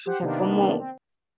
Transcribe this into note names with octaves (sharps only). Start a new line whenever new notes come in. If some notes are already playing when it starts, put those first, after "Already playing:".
G4 C5 F#5
C3 D#3 A#3 B3 D4
C4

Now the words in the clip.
o sea, cómo,